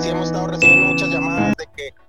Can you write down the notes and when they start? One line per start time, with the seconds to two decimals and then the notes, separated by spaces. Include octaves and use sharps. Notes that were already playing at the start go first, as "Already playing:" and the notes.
Already playing: E3 B3 D#4
0.62 C#3 E3 B3 E7
1.37 C#3 G#3 D#4